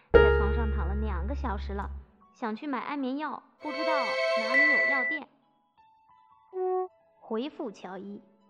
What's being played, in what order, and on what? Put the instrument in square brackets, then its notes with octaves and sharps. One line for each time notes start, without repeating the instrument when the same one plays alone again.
[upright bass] C#2 [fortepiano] G#4 A#4
[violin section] C5 E5 C#7
[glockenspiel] B6
[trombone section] F#4